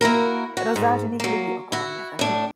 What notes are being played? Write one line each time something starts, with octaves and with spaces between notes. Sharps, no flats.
A#3 E4 F#4 A#4
F#4
G#2
F#3 A#3
E4 F#4
A2 D4